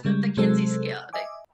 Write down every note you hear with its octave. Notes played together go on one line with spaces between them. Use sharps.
C#3 G3 G#3
C3 F#3 G#3 A4 C5 E6
D#5 E5 G#5 D6